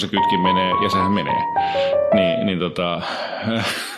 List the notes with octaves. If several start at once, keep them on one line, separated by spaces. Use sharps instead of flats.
A#5
B5
C#6
C#6
B5
A#5
G5
C#5
D5
E5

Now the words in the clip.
se kytkin menee, ja sehän menee. Niin, niin tota,